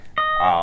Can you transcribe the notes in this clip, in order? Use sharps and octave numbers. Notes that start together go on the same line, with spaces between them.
D#5